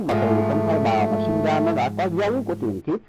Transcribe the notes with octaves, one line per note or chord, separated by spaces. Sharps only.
G#2 F3 A3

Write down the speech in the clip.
mà từ trong thai bào mà sinh ra nó đã có dấu của tiền kiếp